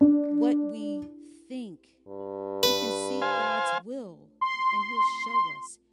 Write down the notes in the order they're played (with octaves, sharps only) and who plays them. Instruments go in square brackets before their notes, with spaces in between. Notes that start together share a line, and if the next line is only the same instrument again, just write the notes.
[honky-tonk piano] D4
[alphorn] G2
[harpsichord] B4
[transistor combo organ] C5 F5 G#5
[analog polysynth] C6